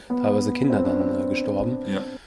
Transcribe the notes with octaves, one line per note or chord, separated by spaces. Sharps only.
B3
C4
D4
C4